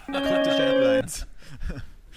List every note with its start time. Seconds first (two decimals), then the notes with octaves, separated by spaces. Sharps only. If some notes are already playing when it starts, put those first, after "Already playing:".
0.08 C#4
0.14 C#5
0.25 C#4 D#5
0.36 C#5
0.42 C#4
0.48 C#5
0.59 C#4 C5
0.70 C5
0.76 C#4
0.82 C5